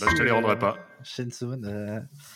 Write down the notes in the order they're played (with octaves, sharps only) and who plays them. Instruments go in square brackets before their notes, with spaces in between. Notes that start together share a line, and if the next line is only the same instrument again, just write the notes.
[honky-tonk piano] G6 A#6 C7